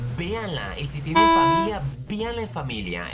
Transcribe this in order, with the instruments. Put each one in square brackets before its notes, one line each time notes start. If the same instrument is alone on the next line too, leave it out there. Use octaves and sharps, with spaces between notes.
[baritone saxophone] E4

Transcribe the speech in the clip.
Véanla. Y si tienen familia, véanla en familia.